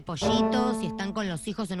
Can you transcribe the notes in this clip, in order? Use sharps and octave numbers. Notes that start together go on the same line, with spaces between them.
A3